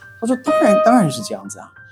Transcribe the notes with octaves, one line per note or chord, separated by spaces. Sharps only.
D#5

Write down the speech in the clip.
他说：“当然，当然是这样子啊，